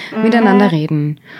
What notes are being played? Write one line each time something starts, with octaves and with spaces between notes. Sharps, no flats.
A3
B3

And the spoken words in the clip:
miteinander reden.